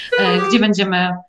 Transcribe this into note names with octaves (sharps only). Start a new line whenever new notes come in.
B4
G#4
G4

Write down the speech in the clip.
e, gdzie będziemy